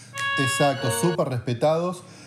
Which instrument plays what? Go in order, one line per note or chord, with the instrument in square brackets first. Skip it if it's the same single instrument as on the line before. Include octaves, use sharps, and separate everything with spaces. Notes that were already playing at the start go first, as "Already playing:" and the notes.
[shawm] C#5
[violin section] A#3 C#5 F#6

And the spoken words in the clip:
exacto, súper respetados.